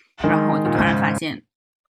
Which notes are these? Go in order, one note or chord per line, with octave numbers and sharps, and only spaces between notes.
D#3 G#3
A#2
G#2 C#3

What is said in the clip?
然后我就突然发现，